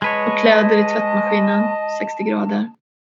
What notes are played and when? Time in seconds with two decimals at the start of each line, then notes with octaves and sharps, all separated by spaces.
0.02 G#3 B4 C#5 D#5 A5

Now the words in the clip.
Och kläder i tvättmaskinen, 60 grader.